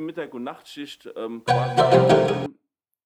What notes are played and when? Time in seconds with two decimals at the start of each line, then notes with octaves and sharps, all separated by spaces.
1.48 B4 C#5 F#5 G5
1.78 F#4 A#4 C5 D5 E5
1.92 F3 G3 C4 C#4
2.10 D#3 A3 G4 A#4 C#5
2.28 G#4